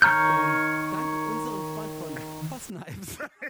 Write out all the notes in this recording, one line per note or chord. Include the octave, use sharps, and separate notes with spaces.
D#3 C#5 A#5 F6 G6